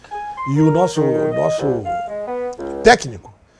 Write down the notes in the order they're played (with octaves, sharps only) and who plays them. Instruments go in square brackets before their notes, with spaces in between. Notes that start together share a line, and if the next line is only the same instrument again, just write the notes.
[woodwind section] G#5
C6
A#4
D#3
D#5
C2
F5
G#3
B3
C#2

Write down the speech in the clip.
E o nosso, nosso técnico